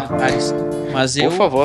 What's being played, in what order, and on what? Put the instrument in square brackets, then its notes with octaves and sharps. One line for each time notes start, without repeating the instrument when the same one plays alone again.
[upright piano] D3 F3 A3 D4 F4